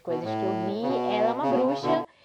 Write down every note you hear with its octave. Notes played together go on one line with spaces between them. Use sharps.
B2
A2
C#3
B2
C#3
B2
C#3
B2 D3